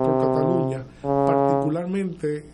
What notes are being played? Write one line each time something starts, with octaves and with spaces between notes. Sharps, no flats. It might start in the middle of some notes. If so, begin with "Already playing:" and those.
Already playing: C3
C#3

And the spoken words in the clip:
por Cataluña particularmente